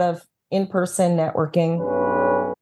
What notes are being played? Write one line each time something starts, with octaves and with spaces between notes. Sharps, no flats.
B1 G2 C#4 B4